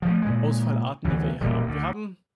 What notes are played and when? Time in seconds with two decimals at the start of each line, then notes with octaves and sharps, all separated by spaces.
0.02 F3 A3
0.22 A#2 G#3
1.05 D2 E3 F#3
1.40 E1 A#2 G3 A#3
1.66 D2